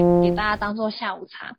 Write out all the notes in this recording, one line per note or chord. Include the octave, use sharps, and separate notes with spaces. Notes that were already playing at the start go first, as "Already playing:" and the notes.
Already playing: F3